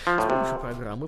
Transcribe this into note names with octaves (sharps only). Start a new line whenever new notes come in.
F3
A2
C3